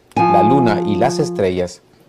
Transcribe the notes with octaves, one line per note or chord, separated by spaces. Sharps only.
F3 G#5